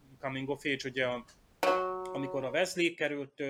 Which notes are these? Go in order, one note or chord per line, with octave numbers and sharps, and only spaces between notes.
F#3